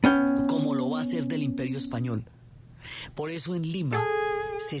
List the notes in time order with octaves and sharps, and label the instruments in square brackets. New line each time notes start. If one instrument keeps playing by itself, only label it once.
[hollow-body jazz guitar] B3 C#4 G5
[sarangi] G#4 [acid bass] A4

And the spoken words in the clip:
como lo va a ser del imperio español. Por eso en Lima se